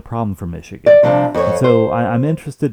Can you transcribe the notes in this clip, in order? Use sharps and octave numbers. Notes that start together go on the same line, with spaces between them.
D5
C3 F3 G3 D4
F2 C#5
C5